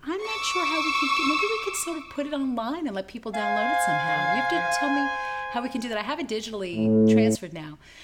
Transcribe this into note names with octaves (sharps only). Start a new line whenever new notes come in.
C#6 D6 E6
C5 F5 G#5
A2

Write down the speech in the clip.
I'm not sure how we could get maybe we could sort of put it online and let people download it somehow you have to tell me how we can do that i have it digitally transferred now